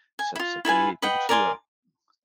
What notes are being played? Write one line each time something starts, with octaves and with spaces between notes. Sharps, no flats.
G#5
E4 F4
E4 F4 B4 G#5
B4 D#5 F#5 G5
A#4 D5 G#5 C6